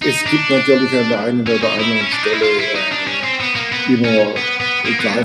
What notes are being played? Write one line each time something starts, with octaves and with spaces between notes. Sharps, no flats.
D#4
D4
C#4
D#4
E4
C#4
D4
D#4
E4
F4
E4
D#4
D4
C#4
C4
B3
A#3
B3
C#4
B3
B3
A#3
B3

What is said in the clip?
es gibt natürlich an der einen oder anderen Stelle äh, immer, egal